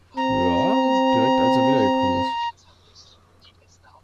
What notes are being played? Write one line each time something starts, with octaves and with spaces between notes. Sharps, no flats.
C4 A#5